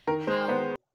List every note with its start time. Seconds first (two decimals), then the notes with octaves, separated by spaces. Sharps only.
0.07 D#3 A#4
0.27 G#3 C5
0.48 B3 C5